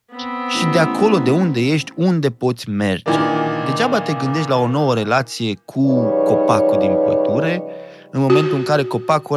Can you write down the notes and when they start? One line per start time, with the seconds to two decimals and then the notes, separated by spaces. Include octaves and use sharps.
0.12 B3 C4
0.54 A1
3.06 A#2 D#3 E3 A#3 D4
5.86 C#3 F3 G3 D#4 B4 C#5
8.30 F#4